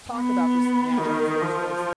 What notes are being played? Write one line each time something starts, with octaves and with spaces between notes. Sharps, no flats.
B3
D#3
F3